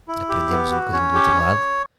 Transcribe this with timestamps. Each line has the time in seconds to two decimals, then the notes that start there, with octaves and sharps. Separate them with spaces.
0.08 E4
0.29 G4
0.51 B3
0.71 F#4
0.93 C#4 C#5
1.15 G4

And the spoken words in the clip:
aprendemos um bocadinho do outro lado,